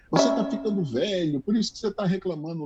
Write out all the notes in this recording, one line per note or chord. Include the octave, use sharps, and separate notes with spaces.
C#4 E5